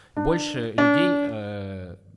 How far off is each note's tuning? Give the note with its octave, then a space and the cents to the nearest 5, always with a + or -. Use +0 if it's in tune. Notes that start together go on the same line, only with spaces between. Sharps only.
D4 +25
D4 -35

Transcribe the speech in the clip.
больше людей э,